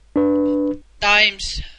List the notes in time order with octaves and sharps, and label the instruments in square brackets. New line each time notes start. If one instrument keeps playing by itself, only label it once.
[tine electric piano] D4 B4